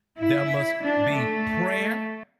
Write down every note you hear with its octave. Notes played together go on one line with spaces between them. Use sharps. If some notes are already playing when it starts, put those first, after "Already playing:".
E4
D4
A3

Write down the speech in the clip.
There must be prayer.